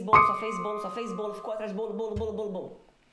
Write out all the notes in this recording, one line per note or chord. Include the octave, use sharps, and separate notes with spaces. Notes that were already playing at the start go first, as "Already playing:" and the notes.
C6 D6 D#6 C#7